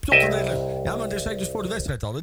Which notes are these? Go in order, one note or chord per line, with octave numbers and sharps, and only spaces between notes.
C2 D#5 E5 G5